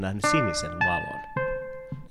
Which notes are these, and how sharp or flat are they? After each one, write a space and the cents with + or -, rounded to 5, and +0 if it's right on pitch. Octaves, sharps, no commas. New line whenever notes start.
D4 +25
A5 -25
C5 -10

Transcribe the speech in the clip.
nähnyt sinisen valon niin